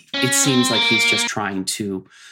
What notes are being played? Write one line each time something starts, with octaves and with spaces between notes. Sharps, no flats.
C#4
C4
A#3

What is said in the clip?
it seems like he's just trying to